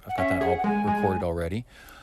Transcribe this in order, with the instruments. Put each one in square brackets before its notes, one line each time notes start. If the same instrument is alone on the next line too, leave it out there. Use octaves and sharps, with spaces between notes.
[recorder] F#5
[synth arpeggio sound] C#4 [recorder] E5
[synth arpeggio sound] G#4 [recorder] F#5
[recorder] F#5
[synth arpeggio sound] G#3 [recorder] G#5
[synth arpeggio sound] G#3 [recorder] G#5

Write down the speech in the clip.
I've got that all recorded already.